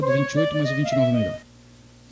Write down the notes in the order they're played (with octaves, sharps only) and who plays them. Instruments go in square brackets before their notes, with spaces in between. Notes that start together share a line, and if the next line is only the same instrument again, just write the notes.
[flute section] C5
C#5
D5
D5
D#5
F5
E5
D#5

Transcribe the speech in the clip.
do 28, mas o 29 é melhor.